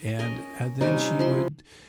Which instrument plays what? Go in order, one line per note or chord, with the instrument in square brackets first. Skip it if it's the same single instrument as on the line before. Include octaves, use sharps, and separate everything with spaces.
[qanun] C#4 A#4 D#5
[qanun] C3 G3 C#4 [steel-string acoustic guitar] D#4
[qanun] F3 E4 C6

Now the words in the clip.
And uh, then she would